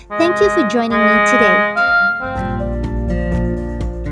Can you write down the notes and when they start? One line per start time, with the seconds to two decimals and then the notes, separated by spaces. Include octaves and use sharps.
0.11 G#3
0.91 G#3
1.76 F5
2.21 C4